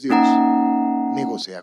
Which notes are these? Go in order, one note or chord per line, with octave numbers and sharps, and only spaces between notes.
A#3 C#4 D#4 F#5 A#5